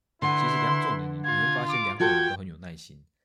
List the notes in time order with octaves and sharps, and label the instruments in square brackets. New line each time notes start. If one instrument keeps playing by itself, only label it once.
[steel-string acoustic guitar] D3 B4 F#5 [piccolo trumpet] E4 [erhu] C6
[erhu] F4 [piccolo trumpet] G#6
[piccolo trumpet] D6
[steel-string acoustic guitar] F4 F#4 A4 [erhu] G5 [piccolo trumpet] G#6